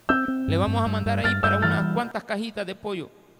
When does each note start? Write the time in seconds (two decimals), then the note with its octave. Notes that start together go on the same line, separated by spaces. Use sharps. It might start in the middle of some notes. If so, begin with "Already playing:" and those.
0.09 C4 E6 G6
0.28 C4
0.48 G2
0.67 G2
0.86 G2
1.06 G2
1.24 G2 F6 A6
1.43 G2 E6 G6
1.62 E3 F6 A6
1.82 G3